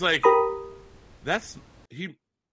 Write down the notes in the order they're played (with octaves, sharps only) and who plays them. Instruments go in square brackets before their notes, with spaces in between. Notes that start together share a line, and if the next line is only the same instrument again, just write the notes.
[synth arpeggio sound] G4 A#4 A#5 B5 D#6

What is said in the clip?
like, that's he.